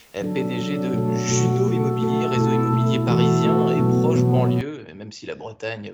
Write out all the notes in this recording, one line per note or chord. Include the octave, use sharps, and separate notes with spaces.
F#3 D4 A4
F#3 D4 A4
B2 A3 F#4 A4
B2 A3 F#4 A4
A3 F#4 A4
A3 F#4 A4
B2 A3 E4 A4
B2 A3 E4 A4
E3 A3 F#4 A4
E3 A3 F#4 A4
B2 F#3 B3
B2 F#3 B3